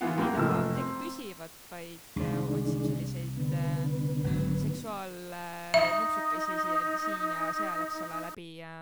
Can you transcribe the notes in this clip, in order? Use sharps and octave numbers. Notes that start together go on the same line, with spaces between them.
E3 B3 F4 F5 F#5
F#2 A#3 G5
F1 F3 E6
C4
C2 D#3 G#3 D4
D3 B3
G#1 F#3
D#4 E5